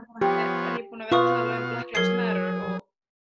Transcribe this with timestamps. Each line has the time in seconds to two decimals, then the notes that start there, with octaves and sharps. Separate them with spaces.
0.21 F3 B3 G4 C#5
1.12 B2 F4 B4 F5 C#6 D#6
1.95 F#3 G#4 A#4 G#6 C7